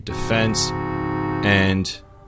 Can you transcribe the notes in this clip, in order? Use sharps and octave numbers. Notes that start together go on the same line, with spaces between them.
G#2 C#3 F3 C4 D#4 F#4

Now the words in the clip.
defense, and